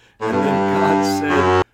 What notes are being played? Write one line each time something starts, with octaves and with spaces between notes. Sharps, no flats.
A2
G2
F#2